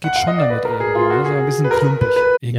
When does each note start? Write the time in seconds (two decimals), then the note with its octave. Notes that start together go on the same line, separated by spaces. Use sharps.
0.04 F#5
0.16 F5
0.27 D#5
0.38 D5
0.50 B4
0.65 A#4
0.80 G#4
0.95 F4
1.10 F#4
1.26 G#4
1.64 B4
1.71 A#4
2.01 B4
2.16 B4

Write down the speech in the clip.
geht schon damit irgendwie, ne? Das ist aber ein bisschen klumpig. Irgendwie